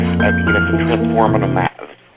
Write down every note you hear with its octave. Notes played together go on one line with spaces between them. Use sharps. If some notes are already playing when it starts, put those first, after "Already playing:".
Already playing: F2 A#3
A#3 G6
E3 F6
E3
A#3
C3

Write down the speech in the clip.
uh, you know, some transformational, ma-